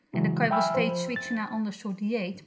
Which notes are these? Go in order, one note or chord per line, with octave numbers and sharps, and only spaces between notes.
C#3 E3 F#3 G#3
E5 G5 G#5 B5 E6 F6
F3 C5
A6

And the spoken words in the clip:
En dan kan je wel steeds switchen naar een ander soort dieet.